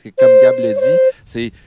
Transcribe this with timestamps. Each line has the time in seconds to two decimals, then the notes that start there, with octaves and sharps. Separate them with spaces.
0.18 C5
0.76 C#5
0.80 C5